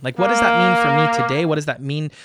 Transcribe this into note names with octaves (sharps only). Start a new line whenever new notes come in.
A#3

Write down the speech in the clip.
Like what does that mean for me today? What does that mean